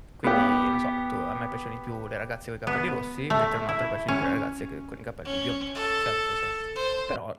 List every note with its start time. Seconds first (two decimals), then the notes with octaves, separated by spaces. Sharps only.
0.24 B3 G4
2.67 B3
3.30 A3
3.69 E4
4.08 C#4
5.25 C#4
5.75 A4
6.75 C5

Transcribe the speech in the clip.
Quindi, non so, tu- a me piacciono di più le ragazze con i capelli rossi, mentre a un altro piacciono di più le ragazze che- con i capelli biondi. Certo, certo. Però